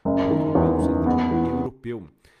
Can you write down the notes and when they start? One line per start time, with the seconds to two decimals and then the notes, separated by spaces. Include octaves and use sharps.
0.05 F#1
0.30 D#3
0.55 E2
0.81 F#1
1.06 B3
1.31 E3